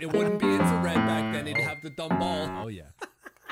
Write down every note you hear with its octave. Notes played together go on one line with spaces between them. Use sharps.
G#3
G2
F2
A2
C7
F#2